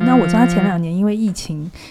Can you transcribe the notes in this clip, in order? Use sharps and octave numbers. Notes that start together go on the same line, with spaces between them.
F3